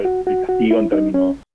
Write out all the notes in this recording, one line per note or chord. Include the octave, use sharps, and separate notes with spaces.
F#4
F#4
F#4
E4
D#4
C#4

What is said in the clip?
el castigo en términos